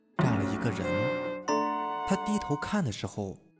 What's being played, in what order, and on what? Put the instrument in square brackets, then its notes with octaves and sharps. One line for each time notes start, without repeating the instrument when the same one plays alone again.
[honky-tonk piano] B1 F2 [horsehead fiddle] A3 C#4
[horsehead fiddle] D4 C5
[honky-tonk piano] A3 D4 A6 [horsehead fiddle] F#5 [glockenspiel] A#5 C6